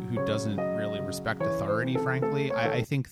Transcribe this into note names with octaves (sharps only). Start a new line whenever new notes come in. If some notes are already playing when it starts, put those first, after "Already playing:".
Already playing: F#3
C#3 C#5
F#3 D#5
C#3
E3 C#5
C5
C3
A4
A3 A4
C#5
D#3 A4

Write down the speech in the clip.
who doesn't really respect authority. Frankly, I, I think